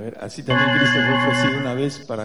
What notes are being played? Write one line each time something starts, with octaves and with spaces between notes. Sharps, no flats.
B2 C#5 G#5 A5 C6 F#6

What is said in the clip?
ver. Así también Cristo fue ofrecido una vez para